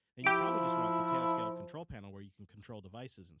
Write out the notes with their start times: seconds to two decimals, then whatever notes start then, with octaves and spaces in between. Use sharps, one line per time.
0.24 F3 E4 G4 D7